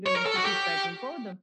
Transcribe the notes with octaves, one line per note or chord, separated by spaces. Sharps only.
C#5
A#4
A4
F#4
G4